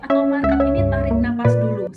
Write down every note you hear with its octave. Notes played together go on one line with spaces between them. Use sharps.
C#4 C#5 E5
C#2 E5
F#5
C#5 E5
G2
A#3
A#2 B4 D5